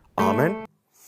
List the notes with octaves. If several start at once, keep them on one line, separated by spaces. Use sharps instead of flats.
A3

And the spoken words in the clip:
Amen.